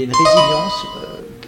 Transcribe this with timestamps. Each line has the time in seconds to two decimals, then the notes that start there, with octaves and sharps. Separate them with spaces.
0.14 C6
0.25 D#5
0.37 B5